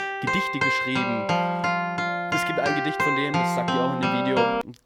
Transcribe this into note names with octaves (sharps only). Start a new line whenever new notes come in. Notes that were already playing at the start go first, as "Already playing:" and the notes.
Already playing: G4
C5
C5
G3
F3
F4
F4
F4
G4
C5
F3
C4
G3
A#3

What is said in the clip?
Gedichte geschrieben. Es gibt ein Gedicht von dem, das sagt ihr auch in dem Video.